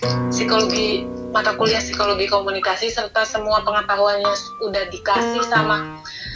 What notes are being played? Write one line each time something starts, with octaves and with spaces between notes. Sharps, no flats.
F#2 B2 B3
D6
A#3
D#3